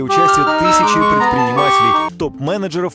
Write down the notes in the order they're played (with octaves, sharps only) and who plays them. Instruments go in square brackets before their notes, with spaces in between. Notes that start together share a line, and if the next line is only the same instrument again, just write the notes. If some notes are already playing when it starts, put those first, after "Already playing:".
[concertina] G4
F6
D#4 F6
E6
G#3 D6
C#6
B3 A#5
A5
G4 C#6
D#4